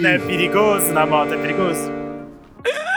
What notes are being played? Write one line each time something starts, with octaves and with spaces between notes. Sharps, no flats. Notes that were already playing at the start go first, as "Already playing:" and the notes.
D3 A#3 D4 G4